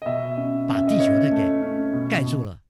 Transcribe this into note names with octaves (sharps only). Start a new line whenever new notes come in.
D#5
B2 E5
C#4
C#4
E5
D#5
C#4 C#5
A3
C#4
B2
B2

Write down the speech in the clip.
把地球的给盖住了。